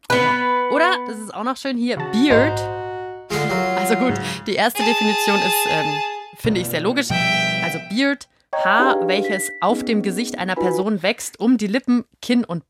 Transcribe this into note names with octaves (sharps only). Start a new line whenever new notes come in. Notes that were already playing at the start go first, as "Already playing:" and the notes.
B3 B4
C#3 F#4 A5
A#1 G#2 D#4 C5
D3 G#3 F4
F#3 G4 A#4 F5
G#2 C#3
G#4 A5
B2 A#3
B2 F3 G3 E5 G5
C#5 D#5 G5 A#5 C#6 G#6
D4 D#4 G4 G#4 B4 F5
B6
B3 C#4 D#4 G#4
D#4 F4 F#4 B4 G#5 B5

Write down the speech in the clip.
Ah. Oder, das ist auch noch schön hier, Beard. Also gut, die erste Definition ist, ähm, finde ich sehr logisch. Also Beard, Haar, welches auf dem Gesicht einer Person wächst, um die Lippen, Kinn und